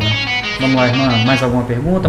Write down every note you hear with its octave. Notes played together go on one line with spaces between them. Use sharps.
D#4
C#4
B3
G#3
G#3
G#3
A#3
B3
C#4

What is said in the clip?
né? Vamos lá, irmã. Mais alguma pergunta?